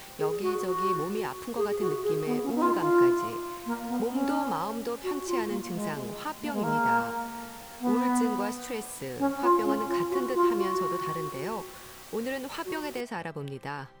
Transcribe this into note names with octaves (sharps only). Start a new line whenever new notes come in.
G#4
F#4
F#4
G#4
F#4
G#4
B3
C#4
D#4
F4
F4
A#3
B3
C#4
F#4
F4
A#3
G#3
A#3
G#3
A#3
B3
C#4
F4
C#4
F4
F#4
F4
F#4
F#4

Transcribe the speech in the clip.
여기저기 몸이 아픈 것 같은 느낌의 우울감까지 몸도 마음도 편치 않은 증상 화병입니다. 우울증과 스트레스, 화병은 같은 듯 하면서도 다른데요. 오늘은 화병에 대해서 알아봅니다.